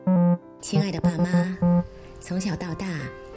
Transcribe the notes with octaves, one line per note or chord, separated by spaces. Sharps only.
F#3
F3
D#3
F3
F3
F3
F3